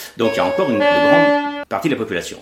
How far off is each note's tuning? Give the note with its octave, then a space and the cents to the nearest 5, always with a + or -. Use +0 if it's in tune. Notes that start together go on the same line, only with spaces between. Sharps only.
C#5 -5
D4 -25